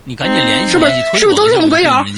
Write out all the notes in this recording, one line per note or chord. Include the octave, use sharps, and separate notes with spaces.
C4 D#4
E5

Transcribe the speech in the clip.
你赶紧联系是不是是不是都是我们鬼友？